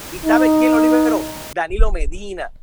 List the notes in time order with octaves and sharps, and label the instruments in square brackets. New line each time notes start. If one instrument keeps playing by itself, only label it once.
[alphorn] D#4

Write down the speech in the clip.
¿Y sabe quién lo liberó? Danilo Medina.